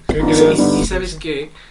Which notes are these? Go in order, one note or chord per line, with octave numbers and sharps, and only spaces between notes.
G#2 F3 B3 D4
G2 D3 G3 B3 D#4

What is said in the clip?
¿Qué Y, sabes que